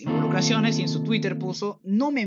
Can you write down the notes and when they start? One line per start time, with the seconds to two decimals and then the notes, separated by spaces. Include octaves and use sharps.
0.06 D#3 A#3 C4 F4 A4